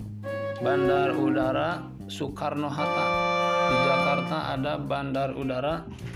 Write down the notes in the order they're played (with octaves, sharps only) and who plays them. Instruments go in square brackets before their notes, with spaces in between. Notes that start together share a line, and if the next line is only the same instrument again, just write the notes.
[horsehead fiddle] C#5
F#4 C#5
D#4
[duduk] F3 [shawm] D5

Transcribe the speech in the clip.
Bandar Udara Soekarno Hatta. Di Jakarta ada Bandar Udara